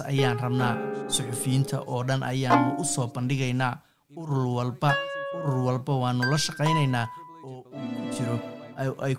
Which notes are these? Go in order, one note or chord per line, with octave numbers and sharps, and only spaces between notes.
G#4
D2 C#3 G3
C#4 D4 F4
C#5
G6
B5
A#2 B3 C4 D4 E5